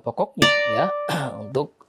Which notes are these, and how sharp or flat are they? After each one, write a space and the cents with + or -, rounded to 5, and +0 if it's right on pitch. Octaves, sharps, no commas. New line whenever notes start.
D5 +0 A#5 -5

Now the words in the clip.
pokoknya ya untuk